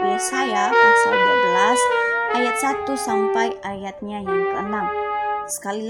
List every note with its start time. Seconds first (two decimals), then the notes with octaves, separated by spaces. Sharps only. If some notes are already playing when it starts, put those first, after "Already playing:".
Already playing: F#4
0.31 F#4
0.70 A#4
1.10 B4
1.89 A#4
2.29 A4
2.68 G#4
3.07 G4
4.26 G4
4.64 G#4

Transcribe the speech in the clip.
Yesaya pasal 12 ayat 1 sampai ayatnya yang ke-6. Sekali